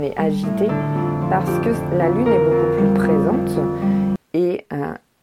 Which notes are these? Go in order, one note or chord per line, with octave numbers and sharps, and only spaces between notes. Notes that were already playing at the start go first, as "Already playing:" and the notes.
Already playing: A4
G3
A2
D3 A4
F2
F3
F2 G4
D3
F2
D3 A#4
F2
G3
F2
D3
F2
G3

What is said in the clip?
est agité, parce que la lune est beaucoup plus présente et euh,